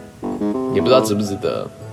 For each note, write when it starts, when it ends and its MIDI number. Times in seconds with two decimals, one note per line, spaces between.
0.22 0.35 31
0.41 0.50 44
0.54 0.75 48
0.79 0.91 40
0.91 1.06 45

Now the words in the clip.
也不知道值不值得。